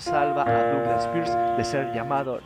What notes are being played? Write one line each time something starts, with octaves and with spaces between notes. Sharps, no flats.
F4
A#2
F4
F4